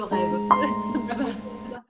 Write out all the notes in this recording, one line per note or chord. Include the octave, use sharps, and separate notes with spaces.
G#2 A#5
G#2
G#2 C6
A3
A3